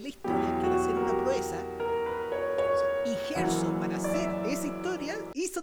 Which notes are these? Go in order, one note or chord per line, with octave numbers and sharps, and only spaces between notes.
E2 B2 F#3 B3 G4
F#4
A#4
G4
A#4
B4
C#5
C#5
F#1 F#2 E3 A#3 F#5
D5
E5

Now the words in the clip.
la historia quiere hacer una proeza Y Gerso, para hacer esa historia, hizo